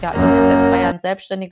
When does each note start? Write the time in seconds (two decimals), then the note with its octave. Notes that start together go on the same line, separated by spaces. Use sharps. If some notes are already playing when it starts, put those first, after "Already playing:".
0.12 F#2 A#3